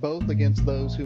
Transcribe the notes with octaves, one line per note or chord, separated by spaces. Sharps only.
G#2
A#1